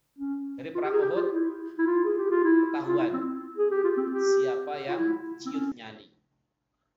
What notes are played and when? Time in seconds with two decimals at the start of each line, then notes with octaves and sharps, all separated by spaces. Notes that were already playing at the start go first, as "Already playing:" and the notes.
0.18 C#4
0.75 F4
0.84 G4
0.93 G#4
1.02 G4
1.16 F4
1.31 E4
1.78 E4
1.87 F4
2.05 G#4
2.18 G4
2.30 F4
2.44 E4
2.88 F4
2.99 E4
3.14 C4
3.57 G#4
3.71 G4
3.84 F4
3.97 C4
4.12 G4
4.89 F4
4.96 E4
5.46 C4
5.53 C#4